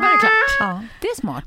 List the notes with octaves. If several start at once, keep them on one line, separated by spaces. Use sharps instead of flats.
G#4
A4
C#5